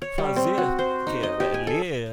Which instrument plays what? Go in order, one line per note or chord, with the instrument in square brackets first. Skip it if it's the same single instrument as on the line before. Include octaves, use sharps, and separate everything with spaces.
[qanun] C#5
G3
C4
F#4
C5
D#4
D#5
G4
G#5
A4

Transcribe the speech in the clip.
fazer, que é, é ler,